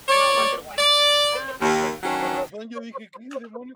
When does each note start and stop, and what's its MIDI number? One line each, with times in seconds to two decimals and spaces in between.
0.08 0.52 73
0.08 0.52 74
0.77 1.37 74
1.61 1.91 39
2.03 2.39 51
2.03 2.39 54
2.03 2.39 61
2.03 2.39 62